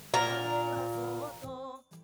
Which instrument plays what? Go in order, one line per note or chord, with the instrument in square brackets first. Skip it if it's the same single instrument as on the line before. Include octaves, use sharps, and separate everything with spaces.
[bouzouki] A#2 A#4 A#5